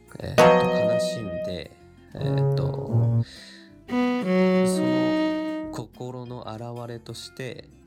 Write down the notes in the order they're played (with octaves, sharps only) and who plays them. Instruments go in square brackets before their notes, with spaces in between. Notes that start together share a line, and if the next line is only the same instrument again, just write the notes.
[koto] F3 F#3 B3 [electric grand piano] D#5
[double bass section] C#3
A#2
[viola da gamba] B3
F#3
D#4